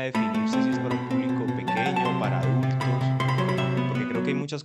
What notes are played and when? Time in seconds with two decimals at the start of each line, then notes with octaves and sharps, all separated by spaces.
0.15 A3 B5
0.34 A3
0.53 C4
0.72 B2
0.91 B2 B5
1.11 C4
1.29 B2
1.48 B2
1.67 F#3 A5
1.77 G5
1.86 F#3 F#5
1.96 A5
2.05 C3 C6
2.24 C3
2.43 C3
2.63 C3
2.81 C3 B5
3.01 C3
3.20 C3 C6
3.28 B5
3.38 F#3 C6
3.49 B5
3.57 C3 E5
3.77 B3
3.95 B3
4.15 F#3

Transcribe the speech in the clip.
de definirse si es para un público pequeño, para adultos, porque creo que hay muchas